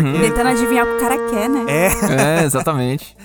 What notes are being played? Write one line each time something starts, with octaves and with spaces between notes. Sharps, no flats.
A#3 A#4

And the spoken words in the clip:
porque... Tentando adivinhar o que o cara quer, né? É, É, exatamente.